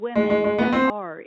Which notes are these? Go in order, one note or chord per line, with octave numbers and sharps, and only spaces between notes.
G#3
G#3
G#3
B3
C4